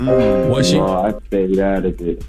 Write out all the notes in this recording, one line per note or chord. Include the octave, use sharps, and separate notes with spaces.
C4 G4 C5 D#5